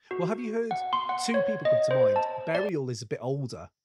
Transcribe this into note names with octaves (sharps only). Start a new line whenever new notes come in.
F#4
F#5
C6
F#5
C#5
D#5
C5
A5
D5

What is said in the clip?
Well, have you heard two people come to mind? Burial is a bit older.